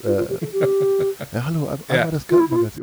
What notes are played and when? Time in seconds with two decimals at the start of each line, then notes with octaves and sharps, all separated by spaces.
0.06 F4
0.17 F4
0.29 G4
0.41 A4
0.53 G4
2.30 F4
2.40 E4
2.50 E4
2.55 F4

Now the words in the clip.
äh, ja, hallo, ein, einmal Ja. das Gartenmagazin.